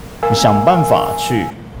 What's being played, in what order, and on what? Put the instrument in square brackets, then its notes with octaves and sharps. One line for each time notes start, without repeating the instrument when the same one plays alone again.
[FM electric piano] A#4 F5 G#5 E6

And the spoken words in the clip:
你想办法去